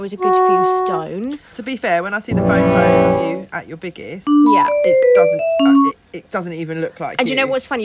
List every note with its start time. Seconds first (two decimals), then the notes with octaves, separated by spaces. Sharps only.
0.20 F#4
2.31 A#1 F#2 E3 G3 C#4
4.27 D4
4.46 B5
4.68 D5
4.84 C5
5.03 B4
5.15 D5
5.39 E5
5.59 C#4
5.75 C#6